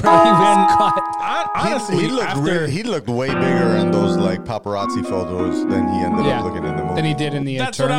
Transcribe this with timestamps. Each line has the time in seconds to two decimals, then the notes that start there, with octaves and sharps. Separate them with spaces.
0.06 E4 G#4 A#5
3.28 F3 G3 B3 D#4 G4
4.80 B3 C4 F4 C#6
5.04 E4 C#5 D#5
5.39 C4 D#4 F4 F#4
5.67 G3 B3 C#4
6.10 G#2 A3 D5 C#6 D6
6.61 D#3 F#4 F#5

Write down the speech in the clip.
Bro, he was And cut. hon- He- honestly, he, looked after, re- he looked way bigger on those like paparazzi photos than he ended Yeah. up looking in the movie. Than he did in the that's Eternals.